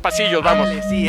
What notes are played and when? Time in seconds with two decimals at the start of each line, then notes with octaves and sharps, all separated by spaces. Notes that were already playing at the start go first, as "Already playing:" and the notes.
0.10 F3 D#5
0.45 G3 D#5
0.81 G3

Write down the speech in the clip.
pasillos, vamos. sí,